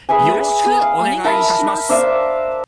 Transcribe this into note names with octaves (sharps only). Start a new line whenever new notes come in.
G#4 B4 E5 G#5
F5
A#4 E5 A5 B5
D4 C5 E5 F5